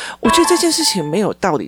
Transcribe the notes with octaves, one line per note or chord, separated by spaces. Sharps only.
E4 C5 C#5
A5
A5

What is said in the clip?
我觉得这件事情没有道理。